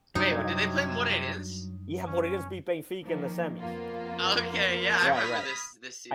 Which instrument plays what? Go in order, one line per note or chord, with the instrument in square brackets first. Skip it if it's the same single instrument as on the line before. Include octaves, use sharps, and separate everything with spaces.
[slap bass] F#2 G3 D4 [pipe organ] C3 G#6 [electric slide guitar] F#3 [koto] D#4
[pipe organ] C#4
[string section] D#3 F3 A#3
F2 A#3 B3 F4
B5 D#6 F6 G#6 A#6 B6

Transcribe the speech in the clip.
Wait, Yeah. did they play Moreirense? yeah, Moreirense beat Benfica in the semis. Okay, yeah, I Right, remember right. this this season.